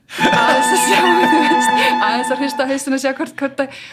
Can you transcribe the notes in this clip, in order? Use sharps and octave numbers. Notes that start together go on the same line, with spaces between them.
B3 A5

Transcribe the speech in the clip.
aðeins að sjá þú veist, aðeins að hrista á haustinu að sjá hvort, hvort að,